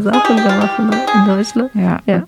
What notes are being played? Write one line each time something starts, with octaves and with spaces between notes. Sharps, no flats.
G#4
G4
G4
F4
G4
G4
G#4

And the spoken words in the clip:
Sachen gemacht in- in Deutschland. Ja, Ja.